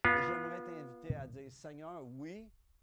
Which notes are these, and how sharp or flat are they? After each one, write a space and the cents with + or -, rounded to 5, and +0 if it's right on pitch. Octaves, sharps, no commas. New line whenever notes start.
B3 -25 F4 +0